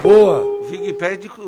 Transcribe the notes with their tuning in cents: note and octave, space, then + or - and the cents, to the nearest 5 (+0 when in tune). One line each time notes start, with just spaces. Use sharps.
G#4 -35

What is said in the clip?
Boa! Vig, pede,